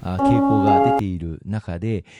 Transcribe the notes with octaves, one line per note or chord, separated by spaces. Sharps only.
C#4
G#4 F5